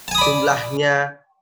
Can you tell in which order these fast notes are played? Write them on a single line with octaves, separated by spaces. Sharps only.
A5 G#5 D#6 B5 D5